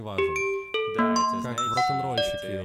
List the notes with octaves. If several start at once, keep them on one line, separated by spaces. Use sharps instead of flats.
G4
D7
A4
A#3
C6
E6
F#5
D5